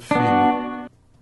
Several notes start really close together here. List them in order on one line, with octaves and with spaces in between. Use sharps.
D4 B3 F#4